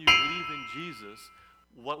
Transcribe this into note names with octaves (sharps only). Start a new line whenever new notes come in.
E6 C7 D7 D#7 F7 F#7